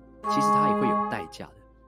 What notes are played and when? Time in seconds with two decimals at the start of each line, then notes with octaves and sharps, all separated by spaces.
0.24 G#3 G#4 C#6